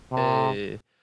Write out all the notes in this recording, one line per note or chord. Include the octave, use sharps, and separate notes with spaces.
C3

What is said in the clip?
øh,